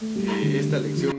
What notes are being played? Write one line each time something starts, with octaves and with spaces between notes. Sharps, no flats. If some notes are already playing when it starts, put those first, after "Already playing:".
Already playing: A3
G3
D3
D3
F3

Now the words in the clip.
eh, esta lección